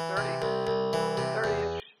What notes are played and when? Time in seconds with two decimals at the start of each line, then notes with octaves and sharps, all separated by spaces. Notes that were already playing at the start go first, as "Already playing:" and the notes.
Already playing: E3
0.17 C3
0.42 C2
0.67 C2
0.93 E3
1.17 C3
1.44 E2